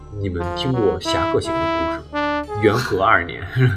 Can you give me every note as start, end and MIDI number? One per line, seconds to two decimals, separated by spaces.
0.38 0.70 53
0.73 0.94 54
1.05 1.34 64
1.46 1.96 64
2.14 2.40 62
2.48 2.80 68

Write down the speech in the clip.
你们听过《侠客行》的故事吗？元和二年，